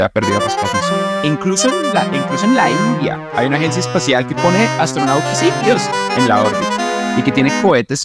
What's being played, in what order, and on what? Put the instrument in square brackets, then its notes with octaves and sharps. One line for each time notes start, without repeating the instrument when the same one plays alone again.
[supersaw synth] F3 [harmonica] B4
[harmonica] C5
D5
G4
[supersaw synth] F3 [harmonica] G#4
[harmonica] B4
C5
D5
[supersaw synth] G3
[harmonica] D#5
C5
D5
D5
[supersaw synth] F3 [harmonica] D#5
[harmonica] D5
C5
[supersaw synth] D#3
[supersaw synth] D3 [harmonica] G#4
[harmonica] B3
[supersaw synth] B2
B2
[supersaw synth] C3 [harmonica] D#4
[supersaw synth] C3
[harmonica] G4
[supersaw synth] C3 [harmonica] F4
[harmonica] D4
[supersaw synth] D3 [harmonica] D#4
[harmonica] F4
G4
[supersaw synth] G3 [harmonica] G#4
[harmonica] B4
[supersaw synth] B3 [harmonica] G#4
[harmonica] B4
D5
[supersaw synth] G#3 [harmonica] B4
[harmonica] D5
C5
B4
[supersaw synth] B3 [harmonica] F4
[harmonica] D#4